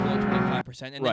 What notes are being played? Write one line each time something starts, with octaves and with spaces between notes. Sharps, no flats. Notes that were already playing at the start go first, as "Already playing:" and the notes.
Already playing: C#2 B2 F#3 G#3
C#2 B2 F#3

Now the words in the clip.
below 25%, and Right.